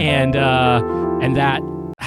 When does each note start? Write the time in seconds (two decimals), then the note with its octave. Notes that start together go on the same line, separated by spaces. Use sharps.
0.07 E2 C5 E5
0.36 F4 A4
0.50 E2
0.65 A4
0.78 G4
0.89 F3 F4
1.02 E4 G4
1.36 D3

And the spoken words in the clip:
and uh and that th-